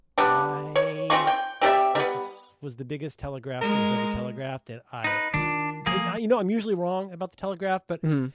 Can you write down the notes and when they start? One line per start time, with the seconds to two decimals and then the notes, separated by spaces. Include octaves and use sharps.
0.18 G3 B3 D4
0.76 C#5
1.10 C#3 C4 F4 C#6
1.27 G5
1.61 C4 G4 D5 E5
1.95 G3 B3
3.61 G#3 A#4
5.04 D#4 B4
5.34 D#3 D4 F4
5.86 E3 F3 A#3 G#4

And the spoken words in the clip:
I this is, was the biggest telegraph that was ever telegraphed, and I, and I, you know, I'm usually wrong about the telegraph, but